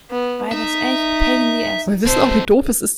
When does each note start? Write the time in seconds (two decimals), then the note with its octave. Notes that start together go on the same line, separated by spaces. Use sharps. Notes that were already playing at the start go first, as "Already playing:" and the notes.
0.10 B3
0.51 D#4 E5
2.05 F#3 C4 A4 C5